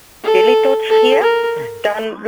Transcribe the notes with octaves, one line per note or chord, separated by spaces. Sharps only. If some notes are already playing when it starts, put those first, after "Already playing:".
A4
A4
A#4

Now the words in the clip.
jelly tots gee, dan